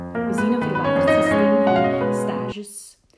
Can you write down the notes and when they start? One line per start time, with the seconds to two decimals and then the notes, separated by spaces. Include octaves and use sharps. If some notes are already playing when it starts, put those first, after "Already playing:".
Already playing: F2
0.15 A#3 A#4
0.26 G#3
0.38 B3 B4
0.61 D#3 B3 B4
0.75 B4
0.84 C#4 C#5
0.96 F2
1.08 D#4 D#5
1.26 D#5
1.31 G#3 C#4 C#5
1.66 B2 F#5
1.76 F5
1.84 D#5
1.93 C#5
2.01 G#3 B3 B4
2.36 B2